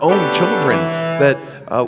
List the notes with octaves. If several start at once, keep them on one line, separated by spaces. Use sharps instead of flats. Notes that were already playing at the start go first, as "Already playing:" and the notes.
A3 B3 C#4 D4 G4 A4
E3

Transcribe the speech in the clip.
own children. That uh,